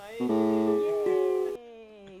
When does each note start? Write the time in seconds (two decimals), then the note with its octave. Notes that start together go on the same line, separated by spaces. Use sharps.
0.20 B2
0.29 A2 G#4
0.68 G#4
1.06 F#4